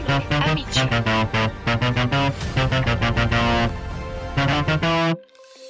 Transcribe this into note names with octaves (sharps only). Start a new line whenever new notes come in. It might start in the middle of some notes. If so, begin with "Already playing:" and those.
C#3
D3
D#3
C3
A#2
A2
A2
A#2
B2
B2
C#3
C3
C3
A#2
A#2
A#2
A#2
C#3
C#3
D3
D#3
E3